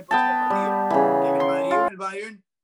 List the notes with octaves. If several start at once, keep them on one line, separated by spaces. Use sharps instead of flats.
B3 G5 A5
G3
C#3 E3
C6
F4